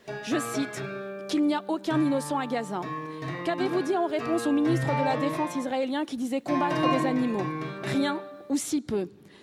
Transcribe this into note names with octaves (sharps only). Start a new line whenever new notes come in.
G#3
A#2 A#3
G#3
G3
D3
D#3
D#3
F3
C4
A#3
G#3
A#2 A#3
C3 C4
D3 D4
D#3 D#4
F3 F4
F3 F4
D#3 D#4
F4
D#3 D#4
F3
D#3
G3
G3